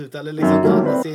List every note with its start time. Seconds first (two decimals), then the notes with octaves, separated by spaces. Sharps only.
0.39 F#2 D#3
0.63 A2 D#3 F#3 G3 A3 A#3
0.84 C4 B4 D5